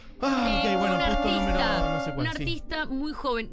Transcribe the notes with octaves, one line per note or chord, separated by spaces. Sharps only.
C#4 D4 F5